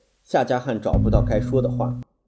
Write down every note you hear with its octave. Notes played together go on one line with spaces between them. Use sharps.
G#1
B2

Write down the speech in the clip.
夏家汉找不到该说的话，